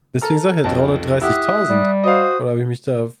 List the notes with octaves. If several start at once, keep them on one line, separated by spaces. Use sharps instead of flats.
A4 A#5 F6
B1 F2 A5
E4 G4 E5 F#5 D#6 F#6
G3
F#4 C5 D#5 F5 D#6